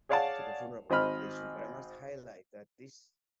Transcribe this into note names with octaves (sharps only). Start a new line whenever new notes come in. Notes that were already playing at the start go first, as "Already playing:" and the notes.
G#4 C#5 D5 F5 F#5 A5
G#1 C4 D#5 B5 F6